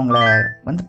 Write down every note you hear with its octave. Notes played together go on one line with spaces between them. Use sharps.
D6
G7
B6
G6
A6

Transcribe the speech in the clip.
உங்களை வந்து